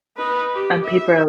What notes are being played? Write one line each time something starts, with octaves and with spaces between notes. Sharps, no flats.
D#4 B4
G4
E5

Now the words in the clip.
and people are